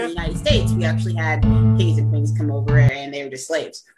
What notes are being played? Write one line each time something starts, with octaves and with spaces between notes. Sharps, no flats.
E3
D#3
E3
A2
A2
B2